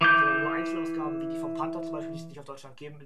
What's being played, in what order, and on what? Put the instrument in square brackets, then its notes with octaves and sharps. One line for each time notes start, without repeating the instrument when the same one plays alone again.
[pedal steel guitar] E3 D6 G6